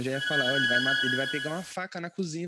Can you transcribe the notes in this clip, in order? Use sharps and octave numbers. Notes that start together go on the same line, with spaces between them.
F#6 G#6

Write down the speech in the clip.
Eu já ia falar, ó, ele vai, ele vai pegar uma faca na cozinha e